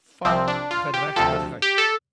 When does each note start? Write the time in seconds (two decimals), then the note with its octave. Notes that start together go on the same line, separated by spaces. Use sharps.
0.25 C2 C3 F3 C4
0.48 D4
0.71 F4
0.94 G4
1.16 D2 C3 F3 A4
1.62 G4
1.78 A4